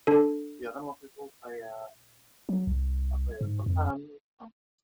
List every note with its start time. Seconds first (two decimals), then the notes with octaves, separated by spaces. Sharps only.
0.07 D4 A4
2.49 F#3
2.67 C2
3.41 G#2
3.66 F2